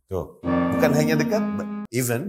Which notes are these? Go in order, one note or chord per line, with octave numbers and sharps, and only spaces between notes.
F2 D#3 D5
A#3
G#3